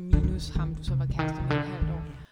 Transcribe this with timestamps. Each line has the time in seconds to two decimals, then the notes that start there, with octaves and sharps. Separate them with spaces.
0.13 D3
0.24 D#3
0.55 D#3
0.87 C3
1.10 D3
1.19 D#3
1.40 C3
1.50 D3
1.81 D#3